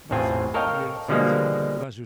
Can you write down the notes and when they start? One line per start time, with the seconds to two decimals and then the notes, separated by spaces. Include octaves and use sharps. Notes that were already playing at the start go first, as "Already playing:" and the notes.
0.11 A1 E2 A2 C4 F4 G#5
0.54 A4 A#4 C#5 D#5 F5 G5
1.08 B2 D3 F3 G3 G#3 A#3